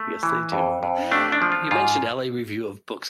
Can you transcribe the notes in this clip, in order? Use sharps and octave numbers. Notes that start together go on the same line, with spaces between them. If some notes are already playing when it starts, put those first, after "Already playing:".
Already playing: A3
E3
F2
F2
A3 D4
D4
F3
F4
G#2 F4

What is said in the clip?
Yes, they do. Yeah. You mentioned LA Review of Books.